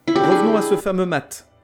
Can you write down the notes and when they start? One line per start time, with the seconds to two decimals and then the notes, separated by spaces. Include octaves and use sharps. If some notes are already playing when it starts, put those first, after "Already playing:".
0.08 E4
0.16 G4
0.24 D4
0.32 G#4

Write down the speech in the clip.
Revenons à ce fameux Matt.